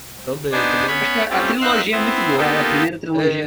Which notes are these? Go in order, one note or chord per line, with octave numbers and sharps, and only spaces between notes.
B3 D4 D#4 C5 D5 G#5
B3 C#4 C#5 B5 C#6
G3 A3 C4 C#4 F4 G4
C4 D#4 F5 C6 E6 F#6
B3 C4 E4 C5
A#3 B3 D#4 F4 G4 A4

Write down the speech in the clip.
Também, também. acho que a, a trilogia é muito boa. A primeira trilogia é, É.